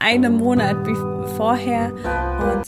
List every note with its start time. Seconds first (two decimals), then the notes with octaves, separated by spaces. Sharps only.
0.12 G2
0.57 A#2 D#3 G3 B3
1.74 F#1 C3 A#3
2.04 C2 F3 B4 G5
2.41 E1 G#3 A#3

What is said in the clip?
eine Monat vorher und